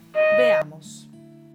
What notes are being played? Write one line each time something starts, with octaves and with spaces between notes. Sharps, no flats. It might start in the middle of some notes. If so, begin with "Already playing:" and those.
D#5